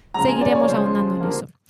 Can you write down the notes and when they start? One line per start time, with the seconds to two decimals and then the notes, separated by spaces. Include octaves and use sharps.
0.14 C#3 F3 G#3 A#5
0.28 G#5
0.41 D5
0.55 C#5
0.67 C#3 F3 G#3 C5
1.20 D3 F3 A#3